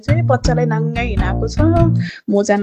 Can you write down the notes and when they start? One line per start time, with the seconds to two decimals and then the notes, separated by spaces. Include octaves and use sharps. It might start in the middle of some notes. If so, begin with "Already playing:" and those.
0.08 A#2
0.45 D#3
0.96 B1
1.17 A#1 D4
1.57 G1 B3
1.76 A#2 F3